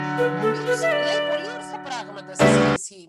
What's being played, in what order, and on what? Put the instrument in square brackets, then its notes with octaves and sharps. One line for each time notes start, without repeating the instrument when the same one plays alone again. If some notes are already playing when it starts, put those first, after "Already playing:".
Already playing: [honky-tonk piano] D3 F#3 F#4
[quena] B4
A4
B4
E5
D5
[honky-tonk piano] D2 C#3 G3 B3 D4 [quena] E5